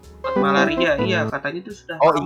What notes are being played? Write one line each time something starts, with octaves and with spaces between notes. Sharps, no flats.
C5
G3 B3 B4
C4 E4 C5
C4 C5
A2 B3 B4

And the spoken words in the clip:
obat malaria. Iya katanya tuh sudah oh lama.